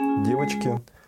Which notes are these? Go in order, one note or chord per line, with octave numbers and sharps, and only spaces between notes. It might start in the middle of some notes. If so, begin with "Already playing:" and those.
Already playing: A#3 C#4 G#4 G#5
F4
F4 G#4 G#5
G#3
F4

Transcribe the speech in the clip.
девочки,